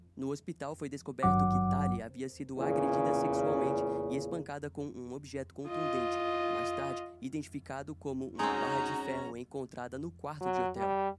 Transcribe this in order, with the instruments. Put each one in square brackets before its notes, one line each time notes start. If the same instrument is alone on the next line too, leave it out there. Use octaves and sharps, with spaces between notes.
[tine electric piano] G#1 G2 F#3 F#5 D6
[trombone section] E2 A#2 C#3
[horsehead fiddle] F4 D#5
[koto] G#3 C4 [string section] C#4 F#4 A#5 [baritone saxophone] D#4
[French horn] F#3
G3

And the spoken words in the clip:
No hospital foi descoberto que Tali havia sido agredida sexualmente e espancada com um objeto contundente, mais tarde identificado como uma barra de ferro encontrada no quarto de hotel.